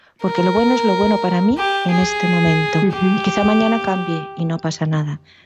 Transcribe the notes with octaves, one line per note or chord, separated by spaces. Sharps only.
A#4
G4
G#4
G4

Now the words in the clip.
porque lo bueno es lo bueno para mí en este momento. Y quizá mañana cambie y no pasa nada.